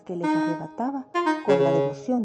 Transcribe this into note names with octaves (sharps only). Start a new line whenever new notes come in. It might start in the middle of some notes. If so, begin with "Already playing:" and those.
D#4
F4
D#4
C#3
C#3